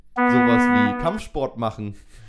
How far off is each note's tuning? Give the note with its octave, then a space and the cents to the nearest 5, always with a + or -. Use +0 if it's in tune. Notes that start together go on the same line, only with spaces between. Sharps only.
B3 -10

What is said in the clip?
sowas wie Kampfsport machen.